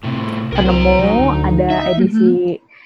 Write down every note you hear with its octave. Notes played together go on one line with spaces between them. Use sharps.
A2 C3
C2 A#4 G5
C5 A#5
F#3 D#4
D2
D#4 E5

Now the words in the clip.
penemu, ada edisi mm -hmm.